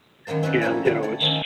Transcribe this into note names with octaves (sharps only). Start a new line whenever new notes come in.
F#2 D#3 F#3 A#3 C5
C4 C#4 F#4 G4 B4 D5
F3 G3 A#3 E4 C#5
D3 G3 A3 F#5
C#5 D5
D#3 F3 C4 C#4